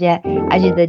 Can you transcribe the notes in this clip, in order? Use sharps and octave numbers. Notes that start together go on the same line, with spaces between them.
F2 D#3 G3 A#3 G4
A4
A4
A#4